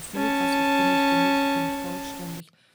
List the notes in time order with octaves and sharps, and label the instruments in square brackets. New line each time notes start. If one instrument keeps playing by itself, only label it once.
[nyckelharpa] C#4 A5